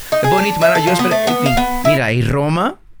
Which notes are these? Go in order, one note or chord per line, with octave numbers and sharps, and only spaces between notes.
D#4
G#4
D4
E5
A4
F3
B3
A3
B3
F5
B3
E4